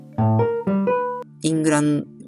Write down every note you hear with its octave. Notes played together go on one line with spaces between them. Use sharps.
A2
A#4
G3
B4